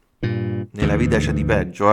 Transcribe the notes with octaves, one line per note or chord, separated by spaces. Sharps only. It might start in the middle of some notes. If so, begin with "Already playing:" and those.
G2 A#2
D2 G#2 E3